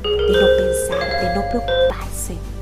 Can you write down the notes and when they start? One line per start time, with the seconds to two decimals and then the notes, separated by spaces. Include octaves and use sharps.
0.04 G#4
0.19 A#4
0.34 C5
0.92 C#5
1.01 F5
1.11 F5
1.68 C5